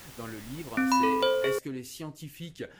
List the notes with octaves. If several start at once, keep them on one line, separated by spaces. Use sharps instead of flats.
C4
B5
A4
C5
G#4